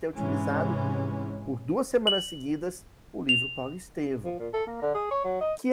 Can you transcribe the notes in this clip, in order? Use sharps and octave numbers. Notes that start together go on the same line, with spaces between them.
G#2 C3 E3 G#3 C#4
F#7
F7
F3
A#2
A4
A#3
D3
G#4
C#5
F#3
D#5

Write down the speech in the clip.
tem utilizado por duas semanas seguidas o livro Paulo e Estevão. Que